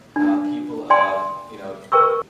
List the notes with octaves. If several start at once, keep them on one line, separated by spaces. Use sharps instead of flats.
D4
D5 G5 G#5 C6
A#4 B4 G5 C#6 E6